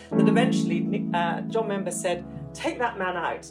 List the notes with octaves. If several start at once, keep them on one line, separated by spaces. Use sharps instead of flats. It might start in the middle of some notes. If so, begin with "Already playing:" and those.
E3 F#3 G3 A3 C#4 E4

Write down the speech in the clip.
that eventually uh, John Wimber said, Take that man out.